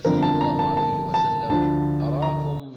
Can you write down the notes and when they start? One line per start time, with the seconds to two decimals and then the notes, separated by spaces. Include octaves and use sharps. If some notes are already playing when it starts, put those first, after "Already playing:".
0.05 G1 F2 D3 F3 A#4
0.23 A5
0.41 A#5
0.59 A5
0.77 A5
1.14 A5
1.49 D2 D3 F3 A5
2.22 A#5